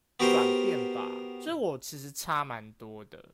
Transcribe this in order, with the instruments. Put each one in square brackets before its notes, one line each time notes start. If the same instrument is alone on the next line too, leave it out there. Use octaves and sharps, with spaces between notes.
[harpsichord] B3 F#4 G4 A#4 C5 A#5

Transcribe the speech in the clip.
转变吧，所以我其实差蛮多的。